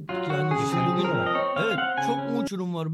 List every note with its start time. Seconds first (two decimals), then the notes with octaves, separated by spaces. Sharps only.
0.09 F#3 F4
0.30 F#3 F#4
0.51 C#3 G#4
0.72 C4 G#4
0.93 F3
1.04 A#4
1.15 C4
1.26 D#5
1.35 C4 C#5
1.56 C4 F5
1.71 F5
1.78 C4 F#5
1.98 C#3 G#5
2.19 C#4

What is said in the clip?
Yani şimdi Yetenek bugün olarak evet çok mu uçurum var?